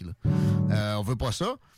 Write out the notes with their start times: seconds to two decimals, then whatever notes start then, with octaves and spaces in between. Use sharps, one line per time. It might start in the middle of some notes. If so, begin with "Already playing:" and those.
0.25 G#2 D3 F#3